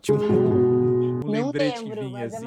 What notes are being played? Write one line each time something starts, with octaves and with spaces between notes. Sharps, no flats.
G#3
B2
B2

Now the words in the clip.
Tinha um, não, um, um lembrete lembro, que vinha, é assim.